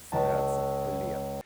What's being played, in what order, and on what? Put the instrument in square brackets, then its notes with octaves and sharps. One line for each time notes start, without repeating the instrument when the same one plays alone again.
[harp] C#2 A5